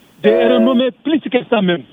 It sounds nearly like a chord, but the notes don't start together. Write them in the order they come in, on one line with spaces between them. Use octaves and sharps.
C#5 E5 F4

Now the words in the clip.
des renommées plus que ça même.